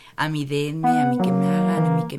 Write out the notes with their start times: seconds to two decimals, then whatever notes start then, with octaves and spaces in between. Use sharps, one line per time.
0.84 B3 F#5
1.20 F#3 A#3
1.77 E3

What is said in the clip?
a mí denme, a mí que me hagan, a mí que